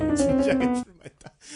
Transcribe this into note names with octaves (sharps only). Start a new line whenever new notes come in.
D#4
D4
C#4
C4
C#4
C4
B3